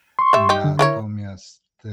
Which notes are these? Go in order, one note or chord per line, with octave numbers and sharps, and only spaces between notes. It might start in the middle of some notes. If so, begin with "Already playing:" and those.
C6 C#6
G3 E5
D#4 G4
D3
E4 A#4 C#5